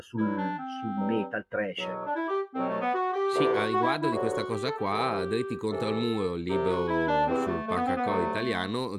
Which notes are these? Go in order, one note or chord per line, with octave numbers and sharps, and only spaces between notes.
G2 F#3 E4
D4
C4
G2 F#3
E2 B2 F#3
D4
E4
G4
C2 B2 F#3 C4
A3
B3
F#4
G4
D2 C3 E3 G4
F#4
F#4
E4
E4
D2 C3 F#3 F#4
F#4
G4
A4
G4
C2 C3 E3 A4
G4
C2 C3 E3 A4
C2 C3 F#3 G4
F#4
E4
D4
E2 C3 E3 C4
A3
A3
B3
C4
B3
D2 C3 F#3 A3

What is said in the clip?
sul, sul metal trash, ecco. Sì, a riguardo di questa cosa qua, Dritti contro il muro, il libro sul punk hardcore italiano,